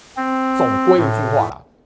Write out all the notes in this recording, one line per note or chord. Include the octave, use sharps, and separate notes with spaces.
C4
A2